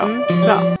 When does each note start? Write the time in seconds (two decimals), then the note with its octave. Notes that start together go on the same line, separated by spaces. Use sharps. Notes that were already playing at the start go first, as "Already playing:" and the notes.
Already playing: D5
0.30 F3
0.43 G3
0.54 F3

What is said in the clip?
Mm. Bra.